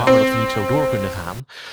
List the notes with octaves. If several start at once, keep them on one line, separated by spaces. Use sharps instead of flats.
C4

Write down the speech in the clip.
hangen, dat we niet zo door kunnen gaan.